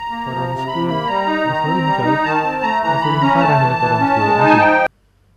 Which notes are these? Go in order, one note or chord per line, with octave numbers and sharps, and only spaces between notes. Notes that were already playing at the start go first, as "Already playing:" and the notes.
Already playing: A#5
A#3
F3
C3
A#5
C3 B5
A#3 B5
G3 A#5
D#4
D#3
C4
G3
D#4
D#3 A5
C4
A3 A#5
E3 A#5
E3 B5
C#4 A#5
A#5
A3 A5
E3
E3
C#4
G#3
D#4
G#5
F3 G5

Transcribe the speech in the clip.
koronskui ngeselin coy. Ngeselin parah ini koronskui asli.